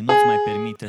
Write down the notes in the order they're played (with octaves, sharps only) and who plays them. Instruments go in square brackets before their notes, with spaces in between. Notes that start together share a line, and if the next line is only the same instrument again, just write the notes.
[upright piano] G#4